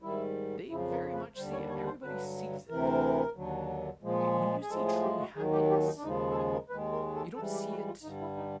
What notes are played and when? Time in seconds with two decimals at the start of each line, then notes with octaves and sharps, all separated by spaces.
0.02 G#2 D#3 G3 E4
0.69 F2 C#3 F3 E4
0.91 A#4
1.14 B4
1.36 D#2 D3 G3 C5
1.52 C#5
1.69 C#5
1.86 C5
2.03 G2 D3 F#3 B4
2.69 D2 C3 E3 A#4
3.35 D#2 D3 F#3
4.03 A#2 F3 G#3
4.62 G#4
4.70 A2 F3 G#3 A4
4.86 G#4
5.03 G4
5.20 F#4
5.36 D#2 D#3 F#3 G#4
5.52 G4
5.70 G4
5.86 D#4
5.97 D4
6.02 D#2 C#3 F3 G#3 D#4
6.31 A4
6.37 G#4
6.53 A#4
6.70 D#2 D#3 G#3 B4
6.92 A#4
7.14 A4
7.36 G#2 E3 G3 A4
7.54 G4
7.70 F#4
7.87 F4
8.03 G2 D3 G3 D#4
8.20 E4
8.37 D#4